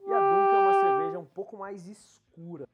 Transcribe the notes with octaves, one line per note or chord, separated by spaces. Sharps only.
G4